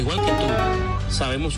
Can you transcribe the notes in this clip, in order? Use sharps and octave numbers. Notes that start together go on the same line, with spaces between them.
G#4
D#4
G#4
A3
F#4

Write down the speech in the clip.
igual que tú, sabemos